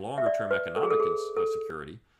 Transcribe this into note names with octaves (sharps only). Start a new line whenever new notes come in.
E5
D5
B4
A4
G#4
A4
G#4
A4